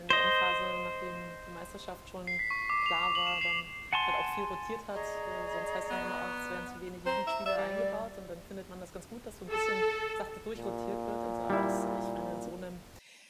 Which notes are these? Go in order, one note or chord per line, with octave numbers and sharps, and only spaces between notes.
C5 D#5
C7
B6
C#6
D6
F7
D6
F#7
E7
C7
F#5 G#5 A5 C6
G#4 D5 D#5 A#5 C#6
B3
C5 A#5
E5
D5 E5
G3
A4
A#2
G3 E4